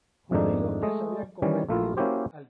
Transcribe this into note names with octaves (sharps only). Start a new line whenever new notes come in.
F2 G#2 D#3 A3 D4 D#4
G#3 A3 D#5
D#3 E3 G3 C#4
A#1 A3 A#3 E4 F4
A#3 C#4 E4 F#4 G4 C5